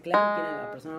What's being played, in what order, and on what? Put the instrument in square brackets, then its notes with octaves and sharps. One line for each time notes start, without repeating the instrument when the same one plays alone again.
[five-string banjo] G#3